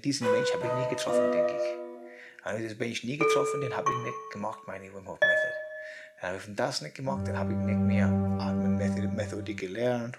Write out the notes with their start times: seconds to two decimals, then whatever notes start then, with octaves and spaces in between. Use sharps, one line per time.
0.22 B4
0.61 D2 B4 D#5
1.07 B3 F4 D5
3.21 A4
3.86 C#6
5.22 D#5
7.05 G2 G3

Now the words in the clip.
diesen Mensch habe ich nie getroffen, denke ich. Habe ich diesen Mensch nie getroffen, den habe ich nicht gemacht, meine Wim Hof Method. Dann habe ich das nicht gemacht, dann habe ich nicht mehr Atmenmethodik gelernt